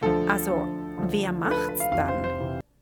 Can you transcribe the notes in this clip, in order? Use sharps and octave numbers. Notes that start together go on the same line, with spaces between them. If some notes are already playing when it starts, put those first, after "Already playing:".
D2 D3 F3 A4
D2 D3 F3
D2 D3 F3
D2 D3 F3 A4
B4
A4
B4
F5
F1 F2 C3 E3 F5
C5
C5
C3 E3